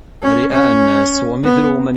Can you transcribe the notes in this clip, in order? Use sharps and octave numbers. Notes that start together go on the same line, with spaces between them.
C#4
C#4
B3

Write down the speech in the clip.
رئاء الناس ومثله من